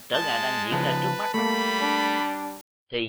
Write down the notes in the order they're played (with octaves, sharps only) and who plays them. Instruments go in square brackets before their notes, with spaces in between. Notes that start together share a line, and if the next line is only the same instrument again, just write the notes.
[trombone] G#3 [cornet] A5
[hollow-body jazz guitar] C#3 F3 [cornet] B4 [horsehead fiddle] A5
[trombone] G3 [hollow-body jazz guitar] A3 A#3 [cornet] B5
[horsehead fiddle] D4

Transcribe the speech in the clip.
trở ngại đang diễn ra trước mắt đó, thì